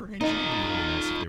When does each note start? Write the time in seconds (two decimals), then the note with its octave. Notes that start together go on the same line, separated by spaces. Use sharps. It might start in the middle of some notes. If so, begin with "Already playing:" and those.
0.21 D#4 F4 D#5